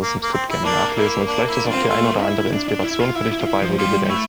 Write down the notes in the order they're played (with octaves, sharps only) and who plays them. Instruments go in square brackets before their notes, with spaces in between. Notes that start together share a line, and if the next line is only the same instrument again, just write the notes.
[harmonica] A#3
A#3
C4
E4
[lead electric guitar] A#3 [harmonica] D4
[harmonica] E4
D4
E4
[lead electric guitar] D4
[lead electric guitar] C4 [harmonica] F4
[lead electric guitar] A#3
[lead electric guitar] A3 [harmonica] F4
[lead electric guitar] E4
D4
D4
E4
F4
E4
E4
F4
E4
F3
[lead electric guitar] G3 [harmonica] F4
[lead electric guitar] A3 [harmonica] E4